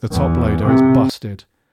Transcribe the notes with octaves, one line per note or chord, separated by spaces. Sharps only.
E2
C3